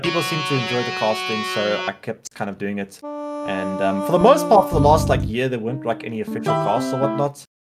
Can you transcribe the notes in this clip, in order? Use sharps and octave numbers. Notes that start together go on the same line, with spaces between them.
F#4 C#5
D4
F3
G1 C2
D#4
A3 D4
D#3 E4 G4 E5 B5
C4
A3 E4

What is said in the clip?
People seem to enjoy the casting, so I kept kind of doing it. And um, for the most part, for the last like year, there weren't like any official casts or whatnot.